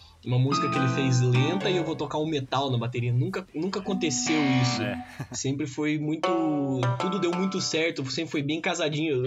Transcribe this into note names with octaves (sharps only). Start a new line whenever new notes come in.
F3 A3 E4 D#6
B4 C5 G5
A3 D4 D#4 F#4 G4
D3 A4 C5 C#5 F#5
B3
F#4 D5
F#3
G3
D3
D3